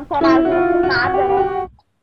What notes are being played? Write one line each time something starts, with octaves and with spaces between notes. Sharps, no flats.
E4
F#4
F4
F#4
G4
G4
F#4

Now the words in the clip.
interagindo com nada, né?